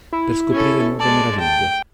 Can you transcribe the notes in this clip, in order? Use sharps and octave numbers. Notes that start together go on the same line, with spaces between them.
E4
C#4 A4
G#3 D5 A5
G5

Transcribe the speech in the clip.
per scoprire nuove meraviglie,